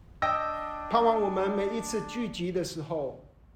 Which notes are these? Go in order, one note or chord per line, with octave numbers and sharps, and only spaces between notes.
D4 D#5 G5 E6 A#6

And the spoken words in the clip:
盼望我们每一次聚集的时候，